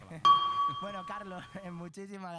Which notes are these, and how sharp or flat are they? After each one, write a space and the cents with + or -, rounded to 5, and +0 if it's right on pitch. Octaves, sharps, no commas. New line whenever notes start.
C#6 +40